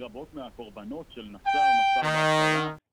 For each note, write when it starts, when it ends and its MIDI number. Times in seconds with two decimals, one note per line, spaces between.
1.47 2.00 79
2.02 2.71 51